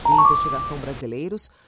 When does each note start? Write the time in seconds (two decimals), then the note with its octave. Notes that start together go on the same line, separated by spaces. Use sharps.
0.05 A#5
0.12 A5
0.18 C#6
0.25 D6